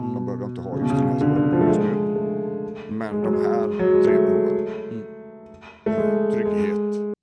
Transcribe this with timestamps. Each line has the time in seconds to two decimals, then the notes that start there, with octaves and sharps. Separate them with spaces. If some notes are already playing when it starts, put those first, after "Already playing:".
Already playing: B2
0.73 C#3
0.81 B2
0.90 C#3
1.21 D3
1.36 D3
1.52 F3
1.61 A3
1.68 G#3
2.16 A3
3.11 G#3
3.23 F#3
3.33 G#3
3.79 F#3
3.93 G#3
4.07 A3
5.86 A3
5.98 G#3
6.45 G#3